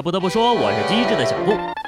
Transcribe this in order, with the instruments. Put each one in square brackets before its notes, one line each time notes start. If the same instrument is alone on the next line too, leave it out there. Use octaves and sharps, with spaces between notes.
[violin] G4 B4
[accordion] C#3 G3 A3 [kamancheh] F#5 G#5
[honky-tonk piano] E4 A#6
[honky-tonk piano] F3 [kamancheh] D4 F4